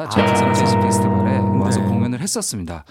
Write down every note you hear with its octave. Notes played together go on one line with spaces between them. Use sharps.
G2 A#2 E4 A#4 D#5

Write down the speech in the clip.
아, 자라섬, 자라섬. 재즈 페스티벌에 와서 네. 공연을 했었습니다.